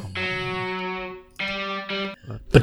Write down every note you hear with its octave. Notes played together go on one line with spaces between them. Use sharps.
F#3
G3
G3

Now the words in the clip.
Oh Mann, ey.